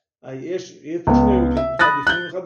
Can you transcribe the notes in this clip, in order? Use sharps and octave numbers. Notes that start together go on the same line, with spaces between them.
C#2 B3
E5
B5 D#6 F#6 A6 A#6
F#6 G6